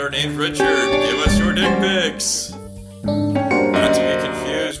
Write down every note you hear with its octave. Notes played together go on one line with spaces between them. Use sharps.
D3
C#4 G4 C#5 D6
D4
F3 G#3 A6
G3 C#4 F#4 C5
G#2 D3 D4
C#4 C#5 G5
G3 A#3 D4 F#4 A#4 C5 C#7
F#2 D#5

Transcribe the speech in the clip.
are named Richard, give us your dick pics. Not to be confused